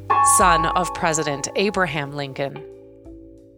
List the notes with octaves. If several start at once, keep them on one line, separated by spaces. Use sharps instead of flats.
G#5 A5 C6 C#6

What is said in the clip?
son of President Abraham Lincoln.